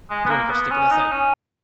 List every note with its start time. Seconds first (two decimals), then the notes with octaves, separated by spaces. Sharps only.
0.10 G#3
0.25 B3
0.30 A#3
0.50 B3
0.71 C#4
0.91 D#4
1.11 C#4